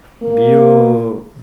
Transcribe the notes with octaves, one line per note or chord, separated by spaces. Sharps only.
A#3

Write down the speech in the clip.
bio,